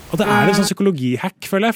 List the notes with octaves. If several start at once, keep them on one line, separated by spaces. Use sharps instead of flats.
G#3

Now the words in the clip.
og det er en sånn psykologihack, føler jeg.